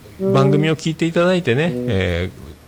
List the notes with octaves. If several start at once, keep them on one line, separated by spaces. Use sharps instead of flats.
G3
B2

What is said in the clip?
番組を聞いていただいてね、えー、